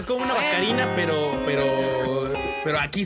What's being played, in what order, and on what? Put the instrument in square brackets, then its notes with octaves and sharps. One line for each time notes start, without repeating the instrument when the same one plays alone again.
[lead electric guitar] F2 G3 [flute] F#4
[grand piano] G#2 F3 G4 [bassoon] C4 [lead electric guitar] D#4
[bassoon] C#3 [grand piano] C4
[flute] D#5
[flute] G4 [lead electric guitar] G#4